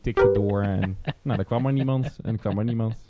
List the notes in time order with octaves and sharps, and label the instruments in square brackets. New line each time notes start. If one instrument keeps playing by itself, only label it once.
[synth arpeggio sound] G4 A#4 B4